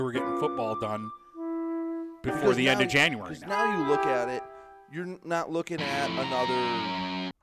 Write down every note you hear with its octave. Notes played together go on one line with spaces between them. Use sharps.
C#4 F4 B4 D6
E4
D#4 G4 D5 F#5
G#4 G#5 B5
E4 G4
F2 A2
F#2 A#5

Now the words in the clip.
we're getting football done before Because the end of January. Now. now you look at it, you're not looking at another.